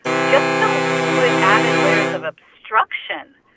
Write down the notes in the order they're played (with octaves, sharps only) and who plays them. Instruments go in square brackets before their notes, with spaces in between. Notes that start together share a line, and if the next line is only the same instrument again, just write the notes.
[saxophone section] C3 E3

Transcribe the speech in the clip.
just don't put added layers of obstruction.